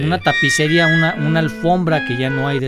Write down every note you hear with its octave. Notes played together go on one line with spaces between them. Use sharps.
D6 A#6
G#6 B6
A3 B4
C4 G#5
A#4 B4